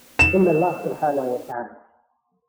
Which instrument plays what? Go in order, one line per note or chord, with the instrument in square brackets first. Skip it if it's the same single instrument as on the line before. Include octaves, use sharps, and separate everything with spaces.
[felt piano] E7